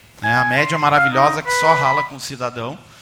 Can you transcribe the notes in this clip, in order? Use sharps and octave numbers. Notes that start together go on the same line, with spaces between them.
G#5
C6
F5
D#4
B4
B5